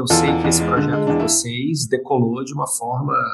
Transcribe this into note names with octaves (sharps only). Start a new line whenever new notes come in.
E2 F4 A4
E2
E2
G#3
D3
G#3
E2 D4
E4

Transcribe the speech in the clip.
eu sei que esse projeto de vocês decolou de uma forma